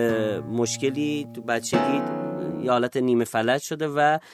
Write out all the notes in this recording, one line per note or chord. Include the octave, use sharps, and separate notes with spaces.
A#2
D#3 F3 F#3 A3 B3 C#4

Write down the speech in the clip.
مشکلی تو بچگی یه حالت نیمه فلج شده و